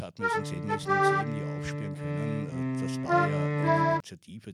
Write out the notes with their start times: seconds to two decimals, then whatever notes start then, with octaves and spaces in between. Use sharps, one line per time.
0.21 A#4
0.32 D3 A4
0.69 A4
0.87 D3 G4
1.98 D3
2.52 C3
3.08 D3 F4
3.64 E4